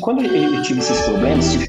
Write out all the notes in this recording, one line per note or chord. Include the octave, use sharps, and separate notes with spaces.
F#4 G6
A4 D5 G#5
E2 E4 G4